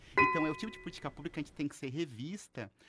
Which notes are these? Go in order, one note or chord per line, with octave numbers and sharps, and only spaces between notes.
F#4 B6 D#7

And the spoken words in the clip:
Então é o tipo de política pública que a gente tem que ser revista,